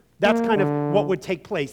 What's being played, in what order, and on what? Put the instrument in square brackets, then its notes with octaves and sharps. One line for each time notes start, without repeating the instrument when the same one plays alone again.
[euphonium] A#3
D3